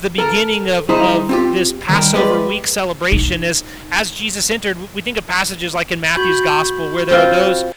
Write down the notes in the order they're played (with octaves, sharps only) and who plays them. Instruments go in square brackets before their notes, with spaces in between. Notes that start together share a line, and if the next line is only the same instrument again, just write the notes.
[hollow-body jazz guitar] A4 A#4
G2 D#4 E4 G#4 C5 C6
C4 F4 G4
D#3 G3 A#4
G#3 G4 B4 D5
[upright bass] D#4
[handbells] F#4 B5 G6
[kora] C4 F4 G5